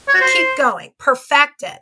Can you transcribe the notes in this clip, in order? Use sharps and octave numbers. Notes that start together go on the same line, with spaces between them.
C#5
F#4
C5